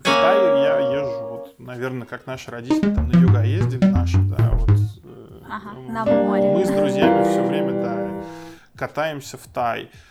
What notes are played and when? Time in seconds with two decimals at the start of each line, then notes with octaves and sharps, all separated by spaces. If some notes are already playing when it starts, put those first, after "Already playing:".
0.05 A#3 C#4 E5 F#5 G#5
2.70 D#4
2.83 G#3
2.97 D#2
3.13 F3
3.27 G#2
3.61 B2
3.82 G3
3.95 F2
4.14 G2
4.39 A#2
4.51 E1
4.68 G#2
6.06 G3 A#3 D4
7.02 E3 F4 A#4